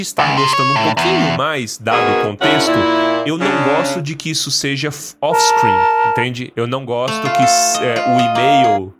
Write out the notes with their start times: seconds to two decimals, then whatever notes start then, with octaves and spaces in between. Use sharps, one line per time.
0.19 C#2
0.37 C3
0.53 C#5
0.76 A2
0.97 E2
1.91 G#2 B2 D#3 F#4 G#4 A#4
2.41 F#2 C#3 C#4 D4 E4 F#5
2.67 A#2 E4
3.41 C#3 D4
5.31 A#4 A5
7.08 A3
7.25 F4
7.42 A4
7.74 D#5
7.96 F4
8.19 D#5
8.35 A#3
8.64 G#4